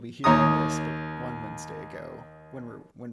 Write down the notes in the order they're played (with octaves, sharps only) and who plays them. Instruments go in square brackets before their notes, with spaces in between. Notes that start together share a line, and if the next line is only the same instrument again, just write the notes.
[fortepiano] D#2 C#5 A#5 D#6